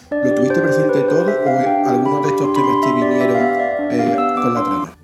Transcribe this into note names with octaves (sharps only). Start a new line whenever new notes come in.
D4 D5
G4
D4 C5
G4
D4 B4
G4 C5
D4 E5
G4 F5
D4 G5
G4
D4 B5
G4
D4 C6
B5
G4 C6
D4 E5
G4 D5
G4 E5
F5
B3 E5
B3 D5
D4
G4 F5
B3 E6
B3 D6
D4 C6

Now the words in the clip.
¿lo tuviste presente todo o algunos de estos temas te vinieron eh, con la trama?